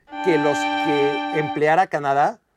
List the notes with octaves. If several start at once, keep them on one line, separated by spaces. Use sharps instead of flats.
D4 G5